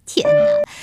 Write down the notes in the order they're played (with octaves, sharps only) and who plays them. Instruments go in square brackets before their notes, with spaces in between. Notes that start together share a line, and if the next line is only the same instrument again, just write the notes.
[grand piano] D5